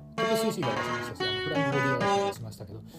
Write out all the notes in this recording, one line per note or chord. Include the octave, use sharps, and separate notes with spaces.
A3
B2
A#2
F#4
C#4
B3
G3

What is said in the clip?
トペスイシーダー出しましたしあのフライングボディアタック出しましたけど